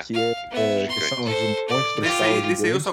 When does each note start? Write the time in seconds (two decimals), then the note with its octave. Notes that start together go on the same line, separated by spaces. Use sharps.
0.13 F5
0.51 B3 E5
0.89 C6
1.25 A4 C5
1.68 D5
2.02 F4 G4